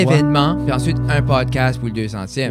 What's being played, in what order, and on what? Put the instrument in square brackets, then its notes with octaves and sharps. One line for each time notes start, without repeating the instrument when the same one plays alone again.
[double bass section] B1 B2 [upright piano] D4